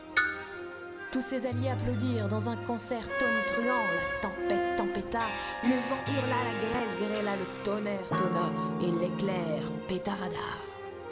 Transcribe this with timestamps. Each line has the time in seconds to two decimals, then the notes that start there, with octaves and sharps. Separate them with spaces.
0.17 D#6 F6 F#6 A6 C#7
1.51 G#2
3.10 C#5
3.63 C#5
4.39 F4
5.21 G3 D5 G#5 A#5
5.64 C3 B3 C4 F#4
6.07 A2 D#3 C4 A#4
7.15 C2
8.11 D3 E3 A3 F#4 C#5